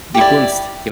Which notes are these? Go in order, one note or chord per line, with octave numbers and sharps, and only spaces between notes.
E4 G4 D5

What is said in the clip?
die Gunst, die